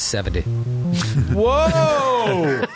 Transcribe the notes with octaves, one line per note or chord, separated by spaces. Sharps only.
B1
A#2
B2
F3
A2
E2
C#2
C#3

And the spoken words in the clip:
70. Whoa!